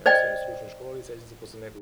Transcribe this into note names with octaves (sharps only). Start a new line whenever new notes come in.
C5 D5 D#5 G5